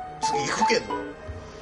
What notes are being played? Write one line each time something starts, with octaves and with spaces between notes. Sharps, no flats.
A5
F4 A4 G#5
A5
D4 G#4 B4 B5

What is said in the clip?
次行くけど。